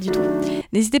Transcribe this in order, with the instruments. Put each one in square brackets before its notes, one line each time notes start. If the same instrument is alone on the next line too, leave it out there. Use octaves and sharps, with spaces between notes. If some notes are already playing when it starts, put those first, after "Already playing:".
[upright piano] D#3 F#3 A3 D4 F#4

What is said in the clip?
du tout. N'hésitez